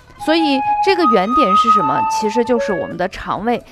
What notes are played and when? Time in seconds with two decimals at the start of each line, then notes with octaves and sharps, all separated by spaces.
0.21 G#5
1.01 D#6
1.80 A5
2.56 C#5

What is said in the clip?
所以这个原点是什么？其实就是我们的肠胃。